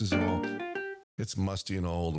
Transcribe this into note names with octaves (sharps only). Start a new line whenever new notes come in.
A2 G3 A#3 D4 D5
A4
A#4
G4
F4
G4